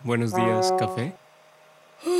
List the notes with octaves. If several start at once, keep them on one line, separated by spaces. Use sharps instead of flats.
F#3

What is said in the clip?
buenos días, ¿café?